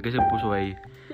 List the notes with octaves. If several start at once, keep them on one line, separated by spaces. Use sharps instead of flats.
G5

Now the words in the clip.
qué se puso ahí?